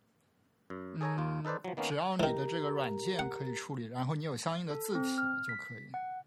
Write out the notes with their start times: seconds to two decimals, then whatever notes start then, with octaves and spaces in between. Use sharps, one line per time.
0.70 F#2
1.01 G#4 A4 C#5 G#5 A#5
1.18 D#2 F4
1.45 D#4 A4 B4 C5 D5
1.64 F3 F#3
1.77 D#3 A#3 B3 C#4
2.20 D#3 E3 G4 A#4 A#5
3.19 F#5
4.70 A4
4.95 C4
5.18 F6
5.49 B6
5.94 F#5